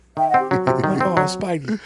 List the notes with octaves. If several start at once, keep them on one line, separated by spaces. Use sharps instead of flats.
D#3 E5 G5
D#5 F#5
C4
G4
F#3 F#4
C3
D#3
C4
F#3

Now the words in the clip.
I'm like, oh, Spidey.